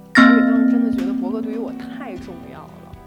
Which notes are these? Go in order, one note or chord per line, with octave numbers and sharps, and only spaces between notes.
A#3 C4 F6 A6 A#6